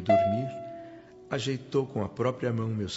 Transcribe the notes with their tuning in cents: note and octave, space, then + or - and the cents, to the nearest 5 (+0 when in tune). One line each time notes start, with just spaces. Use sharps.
E5 +40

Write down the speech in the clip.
dormir, ajeitou com a própria mão meus